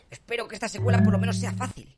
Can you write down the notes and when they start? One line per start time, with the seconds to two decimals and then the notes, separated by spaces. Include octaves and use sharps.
0.78 G#2
0.88 F#3
0.98 G#3